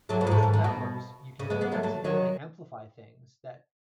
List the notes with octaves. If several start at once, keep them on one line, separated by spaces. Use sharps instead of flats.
F#3 A3
B2
G#2
A2
G#2
A2
B2
C#3
G#3 B3
G#3 B3
F#3 A3
F#3 A3
D#3 F#3